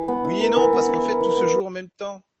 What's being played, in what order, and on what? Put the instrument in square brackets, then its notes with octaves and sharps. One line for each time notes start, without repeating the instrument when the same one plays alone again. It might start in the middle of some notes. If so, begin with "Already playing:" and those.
Already playing: [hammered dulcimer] E3
B3
E4
A#4
E3
B3
E4
A#4
E3
B3